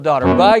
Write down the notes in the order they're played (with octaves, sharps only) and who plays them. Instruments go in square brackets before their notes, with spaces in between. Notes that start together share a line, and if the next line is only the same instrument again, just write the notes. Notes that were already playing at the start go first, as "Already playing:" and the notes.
[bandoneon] F#2
[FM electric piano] B3